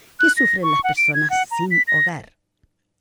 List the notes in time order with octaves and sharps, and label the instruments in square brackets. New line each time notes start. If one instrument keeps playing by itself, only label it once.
[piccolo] F#6
A#6
C#6
F#5
D7
G#6
F#5
A#5
B6
A#6